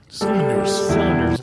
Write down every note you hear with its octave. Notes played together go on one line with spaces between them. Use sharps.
G3 A4
G3 G4
E2 E4